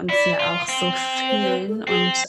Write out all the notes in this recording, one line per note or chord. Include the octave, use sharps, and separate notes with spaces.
E4 D5
F4
C4
C5
C5
B4
A4
C4 G#4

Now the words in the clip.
uns ja auch so fühlen und